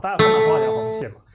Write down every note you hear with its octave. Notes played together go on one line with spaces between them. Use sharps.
A3